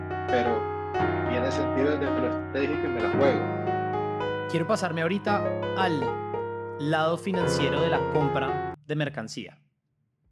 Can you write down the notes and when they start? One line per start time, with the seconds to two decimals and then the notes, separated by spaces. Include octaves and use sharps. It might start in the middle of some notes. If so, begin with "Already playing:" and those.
Already playing: F#2 D#3 F#3
0.11 F#4
0.28 F#4
0.46 G#4
0.94 F#4
0.99 F#2 D#3 F#3 F4
1.26 D#4
1.53 D#4
1.80 C#4
2.06 D#4
2.60 F4
2.73 F4
2.86 F4
3.00 F4
3.11 G#2 D#3 F#3 F#4
3.21 F4
3.67 F#4
3.93 G#4
4.20 B4
5.27 G#2 F3 D#5
5.45 C#5
5.63 B4
5.80 A#4
6.02 A#4
6.07 G#4
6.34 A#4
7.34 A#4
7.40 F2 C#3 F3 B4
7.59 B4
7.77 B4
7.94 A#4
8.15 A#4
8.21 G#4
8.48 F#4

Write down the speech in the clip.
pero tiene sentido desde lo estratégico y me la juego. Quiero pasarme ahorita al lado financiero de la compra de mercancía.